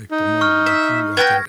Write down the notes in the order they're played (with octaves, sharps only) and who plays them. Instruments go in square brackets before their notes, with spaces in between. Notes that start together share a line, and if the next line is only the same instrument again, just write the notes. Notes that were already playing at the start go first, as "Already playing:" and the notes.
[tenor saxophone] D#4
[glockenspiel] C#6 F6
[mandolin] E5
[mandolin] B3 G5 G6 [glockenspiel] G#6 A#6